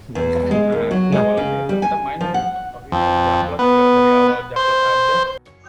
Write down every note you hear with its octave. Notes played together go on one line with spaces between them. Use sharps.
E2
G#3
D#2
F#3
G#3
C#3
G3
G#5
F3
F#5
F2
B3
C5